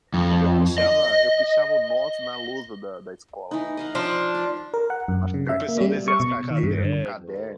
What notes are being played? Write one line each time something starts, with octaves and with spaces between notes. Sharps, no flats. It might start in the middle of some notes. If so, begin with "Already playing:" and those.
F2
D#5
E3 D#4
D#5 F5 F#5
F3 D4
D5
A#4
F#5
F#2
C#3
E5
A#3
G3
C#6
B2
D#3
G2
D3